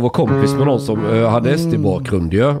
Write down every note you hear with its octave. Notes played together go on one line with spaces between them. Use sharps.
C#3
E3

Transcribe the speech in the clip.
var kompis med någon som eh, hade SD-bakgrund ju.